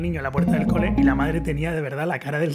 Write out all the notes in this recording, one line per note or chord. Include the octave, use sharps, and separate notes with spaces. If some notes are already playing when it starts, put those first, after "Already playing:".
Already playing: F1 D#2
F3
A#3
G#3
A#1 A#2 F3
G#3
C#4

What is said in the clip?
niño a la puerta del cole y la madre tenía de verdad la cara del